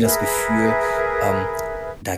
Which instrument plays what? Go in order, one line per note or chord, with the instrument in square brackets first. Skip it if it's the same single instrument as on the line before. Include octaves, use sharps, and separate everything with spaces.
[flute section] G#4 A#4 B4 E5